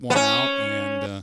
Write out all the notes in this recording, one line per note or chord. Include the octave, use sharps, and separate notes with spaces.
B3
C#4